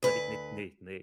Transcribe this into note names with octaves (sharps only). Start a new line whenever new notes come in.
D2 B4